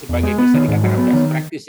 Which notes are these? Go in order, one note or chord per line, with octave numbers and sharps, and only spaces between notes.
E2
G#3
B3
D#3
G#2
F#3
B3
D#3